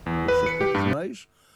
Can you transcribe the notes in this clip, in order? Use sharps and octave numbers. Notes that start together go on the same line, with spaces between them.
E2
B4
C#7
G4
G2